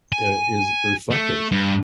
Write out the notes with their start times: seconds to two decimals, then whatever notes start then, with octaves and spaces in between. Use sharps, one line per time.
0.12 G#5
1.11 A3
1.52 G2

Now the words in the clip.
uh, is reflective